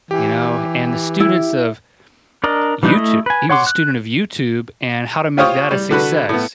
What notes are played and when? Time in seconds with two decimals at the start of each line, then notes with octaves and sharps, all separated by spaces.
0.11 E3 G4
1.20 E4
2.44 D4 A#4 D5 D#5
2.83 E3 G3 D4 D#4 B4
2.95 A3 E4 D#5
3.26 B4 G#5
3.50 C#5 F#5 C6 D6
3.67 F#6
5.38 F4 G4 C5 C#5 F5 D#6
5.71 G3
5.91 D3 F#4 B4
6.29 A2 B3